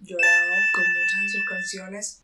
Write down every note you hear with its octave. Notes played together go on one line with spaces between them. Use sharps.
A6 E7